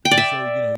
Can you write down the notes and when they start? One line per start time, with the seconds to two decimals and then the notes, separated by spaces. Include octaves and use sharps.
0.05 G5
0.11 D5
0.18 E5